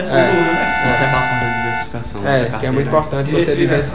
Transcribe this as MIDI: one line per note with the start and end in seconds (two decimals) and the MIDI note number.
0.17 1.81 77
0.17 1.81 78
0.17 1.81 81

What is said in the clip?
É. Todo ano é Isso foda. é aquela parte da diversificação. da É, que é muito importante você Diversificação.